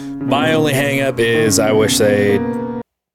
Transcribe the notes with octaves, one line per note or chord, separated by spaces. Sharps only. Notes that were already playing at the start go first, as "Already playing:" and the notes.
Already playing: C#3
C#3
B2
A#2
B2
D#3
C#3
B2
B2
C#3
B3
A#3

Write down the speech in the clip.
my only hang up is I wish they'd